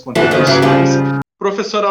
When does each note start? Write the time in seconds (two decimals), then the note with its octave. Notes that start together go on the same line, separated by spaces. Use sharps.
0.15 D3 E3 F3
0.31 D#3 F3
0.40 C#3
0.47 E3 F#3
0.62 C#3 F3 G3